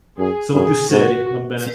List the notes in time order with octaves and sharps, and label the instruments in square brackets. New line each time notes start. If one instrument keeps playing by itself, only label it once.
[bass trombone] F#2 [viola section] G#4
[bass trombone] F#2 [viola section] G#4
[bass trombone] G#2 [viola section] F#4